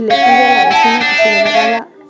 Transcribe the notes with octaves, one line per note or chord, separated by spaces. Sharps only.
C#4 F5
F#5
G5
F#5
G5
F#5
G#5
E4 A5
D#4
D4
E5
E5
D4
C#4 F5